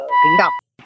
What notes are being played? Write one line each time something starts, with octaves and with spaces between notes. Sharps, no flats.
B5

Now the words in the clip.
频道。